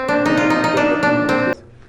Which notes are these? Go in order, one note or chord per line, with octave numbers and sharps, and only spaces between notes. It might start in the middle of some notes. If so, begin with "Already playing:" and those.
Already playing: C4
D4
D#4
F4
D#4
D#4
D4
D4
C4